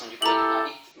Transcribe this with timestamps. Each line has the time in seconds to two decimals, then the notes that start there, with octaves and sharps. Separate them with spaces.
0.22 E4 G4 A4 A#5 F#7